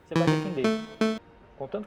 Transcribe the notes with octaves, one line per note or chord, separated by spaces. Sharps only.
E3
D#3
A3
A3